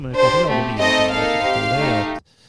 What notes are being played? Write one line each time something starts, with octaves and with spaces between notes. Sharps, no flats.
D4 G4 C5
A3 C4 G4
A3 C4 D#4 A4 D#5
A#3 D#4 A4 F5
C4 G4
A3 D#4 G4